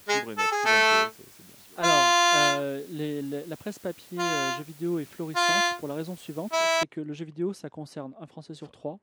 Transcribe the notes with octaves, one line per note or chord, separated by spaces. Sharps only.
G#3 G#4
A4
G#4
A3 A4
F4
F4
F4
E4